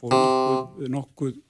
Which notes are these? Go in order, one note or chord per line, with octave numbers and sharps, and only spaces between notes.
C3